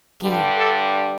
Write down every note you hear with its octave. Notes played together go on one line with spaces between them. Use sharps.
G2 D3 G3
A4